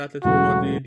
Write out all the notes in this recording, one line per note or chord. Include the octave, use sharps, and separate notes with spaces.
E1 E2 C#3 F#3 A3 F#4